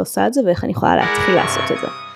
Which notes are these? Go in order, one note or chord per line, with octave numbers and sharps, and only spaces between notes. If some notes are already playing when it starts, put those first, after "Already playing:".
G#3 E4 A#4 D5 F#5
G2 C3 C#6
D#6